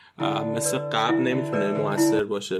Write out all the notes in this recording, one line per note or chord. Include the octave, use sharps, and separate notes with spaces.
D3 E4
B4 D5
E3 E4
D3
E3 B4 D5
D3
D3 E4